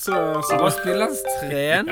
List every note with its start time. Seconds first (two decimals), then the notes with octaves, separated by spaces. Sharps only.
0.07 F6
0.12 A4 D5 G5 D#6
0.34 C6
0.43 D6
0.49 G4 D5 F5 D#6
0.59 D6
0.78 G6
0.87 G4 C5 D#5
1.25 C5 G5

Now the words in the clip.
Så, så Han var spillende trener.